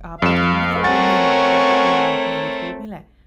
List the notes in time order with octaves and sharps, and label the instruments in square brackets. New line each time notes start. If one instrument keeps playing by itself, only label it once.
[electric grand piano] F2 E7 [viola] F5
[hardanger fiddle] A3 C4 [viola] A#4 C#5 [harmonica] F#5 G#5 C#6 [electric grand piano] A6